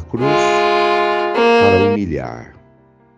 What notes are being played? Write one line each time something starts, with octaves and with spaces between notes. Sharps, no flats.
G#3 F4
A#3